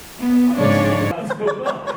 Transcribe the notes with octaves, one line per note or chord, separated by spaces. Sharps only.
B3
F2 G#2 C#3 D4 C#5 D5